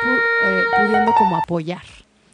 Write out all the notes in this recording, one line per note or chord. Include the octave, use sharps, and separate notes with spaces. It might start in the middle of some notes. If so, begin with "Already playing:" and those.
Already playing: A#4
F#5
F#5
A#5
A5